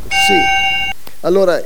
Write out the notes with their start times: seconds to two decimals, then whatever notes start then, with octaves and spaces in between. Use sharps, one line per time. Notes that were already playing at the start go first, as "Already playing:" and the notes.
0.11 G5 C#7 F7